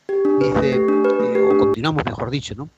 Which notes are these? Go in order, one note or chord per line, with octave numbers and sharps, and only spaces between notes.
G4
D4
B4
A3
G4
D4
B4
A3
G4
D4